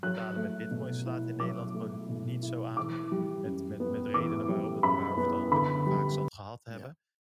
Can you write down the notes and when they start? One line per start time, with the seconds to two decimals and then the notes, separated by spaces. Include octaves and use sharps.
0.03 F#3 F#6
0.37 A3
0.71 B2
1.06 E4
1.40 F#3 D6
1.74 A3
2.09 B2
2.43 E4
2.77 E3 D6
3.12 G3
3.45 F#2
3.80 B3
4.14 E3 D6
4.49 G3
4.83 F#2 B5
5.17 B3
5.51 D3 B5
5.86 G3